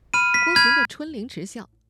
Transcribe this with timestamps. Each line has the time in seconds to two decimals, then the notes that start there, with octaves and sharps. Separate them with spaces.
0.14 B5 F6 D#7
0.34 B6
0.55 B5 F6 G#6